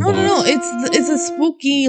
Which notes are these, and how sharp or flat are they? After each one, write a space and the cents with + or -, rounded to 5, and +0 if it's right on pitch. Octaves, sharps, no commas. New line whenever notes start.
F4 -15
F4 -25